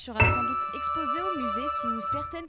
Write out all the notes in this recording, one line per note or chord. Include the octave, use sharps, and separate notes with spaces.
D5 E6 E7